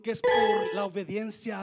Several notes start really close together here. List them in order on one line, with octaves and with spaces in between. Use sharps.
B4 A4 G#5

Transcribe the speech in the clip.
que es por la obediencia